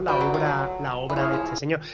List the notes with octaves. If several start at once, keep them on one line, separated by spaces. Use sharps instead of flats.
G3 F#4 B4 D5 G5
F#3
F3
F#3
E3
F3 E4 G#4 C#5 F5
F3